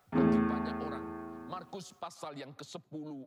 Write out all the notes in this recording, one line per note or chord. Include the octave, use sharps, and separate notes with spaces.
E2 A2